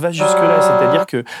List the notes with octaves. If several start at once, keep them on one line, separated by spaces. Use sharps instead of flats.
F#3 G3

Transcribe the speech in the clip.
va jusque-là? C'est-à-dire que